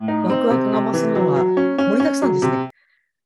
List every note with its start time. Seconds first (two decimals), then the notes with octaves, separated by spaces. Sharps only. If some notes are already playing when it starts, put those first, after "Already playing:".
Already playing: A2
0.08 D#4
0.30 C4
0.50 C3
0.73 C3
0.94 E3
1.15 F#3
1.36 F#3
1.57 C#4
1.78 C#4
2.00 C#4
2.22 F#3
2.42 C3